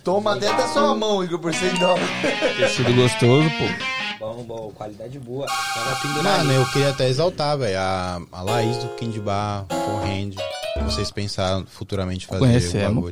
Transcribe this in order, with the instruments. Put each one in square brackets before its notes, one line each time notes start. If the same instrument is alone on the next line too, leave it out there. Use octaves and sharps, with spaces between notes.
[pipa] G3 D#4
[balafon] A3 E4 G#4
[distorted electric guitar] B3
A#5
B1
G#3
G2
A3
F5
A#3
C4
G#3
[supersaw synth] G5 C#6 D#6 F6
[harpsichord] F4 G#4 A#4 C5 F5 G#5
C4 C#4 E4 F5
[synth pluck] C#5 D#5 F5 F#5 B5
D5 F#5 F#6
D#5 E5
C#2 G#2 A3
D#5 D6